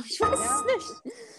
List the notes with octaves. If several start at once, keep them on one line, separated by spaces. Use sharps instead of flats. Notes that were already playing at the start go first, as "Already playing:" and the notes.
D#6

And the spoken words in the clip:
Ich weiß ja, es nicht. Das